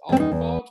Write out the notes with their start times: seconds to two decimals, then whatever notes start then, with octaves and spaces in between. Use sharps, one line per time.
0.09 E2 C4
0.20 D#4
0.31 E2